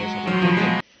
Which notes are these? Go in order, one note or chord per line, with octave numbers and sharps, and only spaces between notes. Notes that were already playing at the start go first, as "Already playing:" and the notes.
Already playing: F#3 G#3
F3 F#3
D#3
F3
C#3
B2 G#3